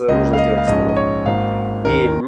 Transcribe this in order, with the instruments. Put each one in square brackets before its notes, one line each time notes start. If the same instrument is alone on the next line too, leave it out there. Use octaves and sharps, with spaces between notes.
[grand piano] C#2 C#3 A#3 D#5
F5
D#5
F5
A#1 G#2 G#3 C#4 D#5
D#5
C#5
G#1 G#2 D#3 A#3 F5
D#2 D#3 C#4 A#4